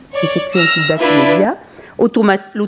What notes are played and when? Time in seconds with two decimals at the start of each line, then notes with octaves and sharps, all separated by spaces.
0.13 C#5 D5
0.55 E6 F6 A#6
0.98 D4 E4 F4 B4 E5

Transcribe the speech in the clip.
effectuer un feedback immédiat.